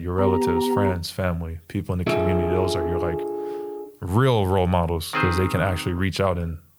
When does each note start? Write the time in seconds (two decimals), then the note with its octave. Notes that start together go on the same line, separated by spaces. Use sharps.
0.18 B3 G4 A#5
2.07 D4 F4 G#4 A4 D#5 E5
5.13 D#3 C4 G#4 B4 C5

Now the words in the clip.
Your relatives, friends, family, people in the community. Those are your like real role models because they can actually reach out and